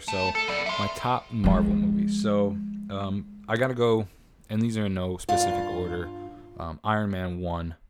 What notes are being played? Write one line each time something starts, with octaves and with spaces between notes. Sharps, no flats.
A3
A4
B3 D5
E5 C6
F3 G#3
G2 F4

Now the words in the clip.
So my top Marvel movies. So um, I got to go, and these are in no specific order. Um, Iron Man one.